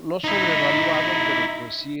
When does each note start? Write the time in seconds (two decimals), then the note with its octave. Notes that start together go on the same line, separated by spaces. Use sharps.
0.24 D#4 E4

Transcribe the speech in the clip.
no sobrevaluado, pero pues sí